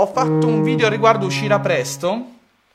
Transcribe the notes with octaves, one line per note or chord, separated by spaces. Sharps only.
D#3
C#3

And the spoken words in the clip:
Ho fatto un video a riguardo, uscirà presto